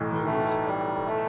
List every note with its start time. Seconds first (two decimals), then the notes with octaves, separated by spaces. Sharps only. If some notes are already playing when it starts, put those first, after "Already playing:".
Already playing: B1 A2 E3
0.27 A3
0.67 G3
1.07 A3